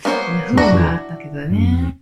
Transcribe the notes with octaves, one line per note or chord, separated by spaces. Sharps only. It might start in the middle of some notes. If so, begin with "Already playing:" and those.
A#3 B3 C5 C#5
D4 E4 F#4 A#5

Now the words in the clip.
ちょっとね、不運があったけどね。